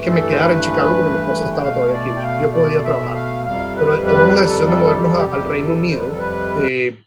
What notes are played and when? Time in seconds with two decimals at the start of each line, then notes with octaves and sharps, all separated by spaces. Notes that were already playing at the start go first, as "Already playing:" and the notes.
Already playing: G2 E3 A3
0.10 A4
0.32 C5
0.40 B4
1.53 G5
1.62 B2 A3 F5
1.93 D5
2.17 G5
2.23 F5
2.53 D5
2.84 E5
3.15 F5
3.46 F2 C3 G3 F5
3.77 B4
4.06 B4
4.37 A4
4.67 A4
4.98 G4
5.07 A4
5.17 G4
5.29 F2 C3 G3 G4
5.59 A4
5.91 C5
5.99 B4
6.09 A4
6.18 B4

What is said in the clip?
que me quedara en Chicago porque mi esposa estaba todavía aquí. Yo podía trabajar. Pero tomamos la decisión de movernos al Reino Unido, eh,